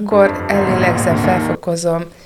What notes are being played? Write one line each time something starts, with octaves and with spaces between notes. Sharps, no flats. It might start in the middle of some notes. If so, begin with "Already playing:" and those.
G2
F2
G2
G#1 G#2
A#1 A#2
A#1 A#2
A#1 A#2
D2 D3
D#2 D#3
D#3